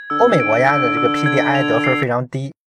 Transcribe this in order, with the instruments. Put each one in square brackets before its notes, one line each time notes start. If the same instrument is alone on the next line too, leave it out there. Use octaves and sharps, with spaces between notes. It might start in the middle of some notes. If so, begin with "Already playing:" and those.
Already playing: [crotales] G#6
[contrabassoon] D3 [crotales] E6
[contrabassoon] C3
D3
[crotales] D7
[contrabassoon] D3 [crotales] E6
[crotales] E6
G#6
F7
C7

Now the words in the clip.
欧美国家的这个 PDI 得分非常低，